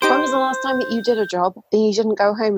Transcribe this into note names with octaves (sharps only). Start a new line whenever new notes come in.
D#4 G4 C5 G6 D7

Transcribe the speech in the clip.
When was the last time that you did a job and you didn't go home